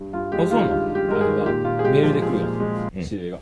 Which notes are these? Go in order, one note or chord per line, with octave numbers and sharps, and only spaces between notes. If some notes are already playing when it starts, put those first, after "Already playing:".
Already playing: G2
G2 F4
G#3 G4
D#3 F4
G2 F4
G2
G4
G#3 A#4
G#4
D#3
A#2 G4
A#2 F4
G#4
G#3 G4
F3 G4
A#2 G#4
A#2
G#3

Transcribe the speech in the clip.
あ、そうなの？あれは、メールで来るやん。うん指令が。